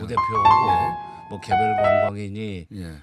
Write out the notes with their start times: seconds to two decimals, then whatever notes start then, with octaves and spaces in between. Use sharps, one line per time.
0.17 C6
0.35 C#6
0.45 A5
0.51 C6
0.68 G#5
1.51 F#5
1.78 D#5
1.84 E5